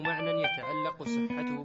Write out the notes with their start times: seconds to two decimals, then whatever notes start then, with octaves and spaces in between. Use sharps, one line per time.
0.05 A5
0.19 D5
0.44 G5
0.63 C5
1.06 A#3
1.30 B3